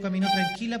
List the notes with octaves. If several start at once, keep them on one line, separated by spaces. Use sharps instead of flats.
G5